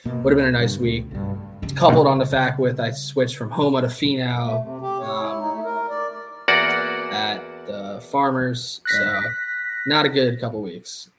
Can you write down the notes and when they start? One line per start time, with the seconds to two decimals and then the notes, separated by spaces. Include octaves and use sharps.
0.05 B2 A#3
0.23 C#2
0.59 G2
0.81 C#2 A3
1.11 B1 G2
1.62 C#3 G3
4.27 F#2
4.43 A3
4.60 C3
4.81 G4
5.00 C#5
5.21 E4
5.39 D#4
5.53 A3
5.64 A#4
5.89 D5
6.48 E2 A#3 F#4 D5 F#5
8.85 F#6 A#6 B6